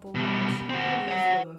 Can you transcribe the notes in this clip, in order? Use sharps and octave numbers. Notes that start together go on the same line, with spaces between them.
B2 G3
C4 F#4
C#5 F#5